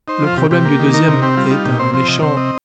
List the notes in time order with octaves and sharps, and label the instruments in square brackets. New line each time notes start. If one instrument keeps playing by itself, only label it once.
[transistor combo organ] D#4 C5
F3 F4
C3 G4
C3 G4
A#3
D#3
D#4 A#4
C3
C4 G4
G3 F4
D#4 F4
A#2 G4
C4 C5
F3 C5
C3 D#5
C3 C5
C4 D#5